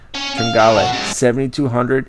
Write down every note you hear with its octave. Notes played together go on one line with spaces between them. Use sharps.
C#4
F5
A4 C#5
B3 F#4
F#2 G#3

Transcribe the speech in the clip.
Tringale, 7,200.